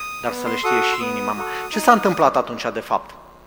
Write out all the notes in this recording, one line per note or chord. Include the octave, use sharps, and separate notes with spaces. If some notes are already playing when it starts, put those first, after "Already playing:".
Already playing: D#6
B3
C6
F#4 A4 D#6
E6
C6
B3 D#6
F#4 A4
D#4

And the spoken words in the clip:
dar să le știe și inima mea. Ce s-a întâmplat atunci, de fapt?